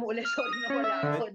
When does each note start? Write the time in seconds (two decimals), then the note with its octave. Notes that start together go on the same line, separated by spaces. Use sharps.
0.25 F6
0.38 D#6
0.53 A#6
0.70 C#4
0.84 E5
1.03 D3